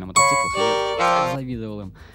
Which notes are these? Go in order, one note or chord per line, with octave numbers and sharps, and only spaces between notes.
C#5 F5 B5 C#6
G4 A#4 D5
F3 F4 G5 D6 E6